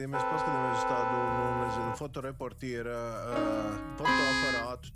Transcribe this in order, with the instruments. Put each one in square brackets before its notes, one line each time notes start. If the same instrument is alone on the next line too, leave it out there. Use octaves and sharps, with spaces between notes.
[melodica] C4 A4 B4
[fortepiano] C#4 D#4
[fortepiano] C4 B5 [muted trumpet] G#4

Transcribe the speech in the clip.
ja mēs paskatāmies uz tādu, nu, nezinu, fotoreportiera uh, fotoaparātu,